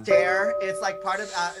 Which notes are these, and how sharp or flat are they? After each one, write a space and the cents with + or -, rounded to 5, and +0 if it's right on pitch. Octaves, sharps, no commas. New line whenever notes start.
G4 -35 D5 +0 D#6 +25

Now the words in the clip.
Astaire. It's like part of uh,